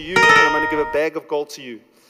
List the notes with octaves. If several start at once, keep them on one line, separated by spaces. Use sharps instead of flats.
A#4
D#5
A4
A#4